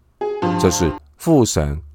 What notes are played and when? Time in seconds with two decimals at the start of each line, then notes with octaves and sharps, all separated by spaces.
0.21 G#4
0.42 G2 F3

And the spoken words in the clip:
这是父神